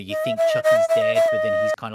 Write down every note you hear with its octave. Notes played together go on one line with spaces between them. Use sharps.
D#5
E5
E5
D#5
D#5
E5
E5
D#5
E5
D#5